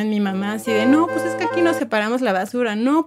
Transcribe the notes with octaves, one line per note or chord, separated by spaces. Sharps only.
A2
A2 C5
A2 C5
A#4
A2 C5